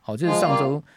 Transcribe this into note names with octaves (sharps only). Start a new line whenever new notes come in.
F3 G#3 F4
G3 A#3